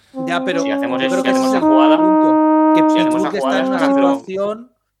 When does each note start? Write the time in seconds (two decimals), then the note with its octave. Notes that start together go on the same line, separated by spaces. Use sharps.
0.16 C4
0.52 C#4
0.88 C4
1.24 C4
1.61 D#4
1.98 D#4
3.44 C4
3.80 C#4